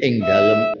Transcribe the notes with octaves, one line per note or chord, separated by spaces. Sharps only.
E5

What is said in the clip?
ing dalem